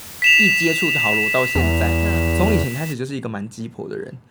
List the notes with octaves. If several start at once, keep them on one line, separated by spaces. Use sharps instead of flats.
B6 E7 F7
E2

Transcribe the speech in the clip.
一接触塔罗到现在，从以前开始就是一个蛮鸡婆的人。